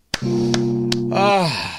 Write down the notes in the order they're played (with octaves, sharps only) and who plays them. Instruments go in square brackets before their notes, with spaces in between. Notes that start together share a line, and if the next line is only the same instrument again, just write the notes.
[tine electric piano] C3 G3 A#3 F4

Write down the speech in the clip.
Ah.